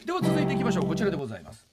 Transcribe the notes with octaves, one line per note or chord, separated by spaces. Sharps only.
C#2 F#3 E4 G4 B4 D#5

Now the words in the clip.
では続いていきましょう。こちらでございます。